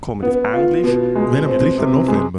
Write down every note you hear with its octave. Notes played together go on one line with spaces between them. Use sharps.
B3
F4
B2
G#3
C4
C3
G#3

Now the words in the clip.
Kommen auf Englisch. Wenn am 3. November?